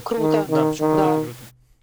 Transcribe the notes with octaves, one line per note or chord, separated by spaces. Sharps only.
D#3
D#3
D#3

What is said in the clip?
круто? Да, почему по Да. доте круто?